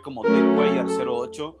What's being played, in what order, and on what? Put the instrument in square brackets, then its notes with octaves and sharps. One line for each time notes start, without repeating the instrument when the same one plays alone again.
[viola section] F#3 A3 C#4 A#4
A4
A4